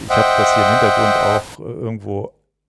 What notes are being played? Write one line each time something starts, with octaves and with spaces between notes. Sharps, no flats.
C5 D#5 E5 F#5 G5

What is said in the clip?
Ich habe das hier im Hintergrund auch äh, irgendwo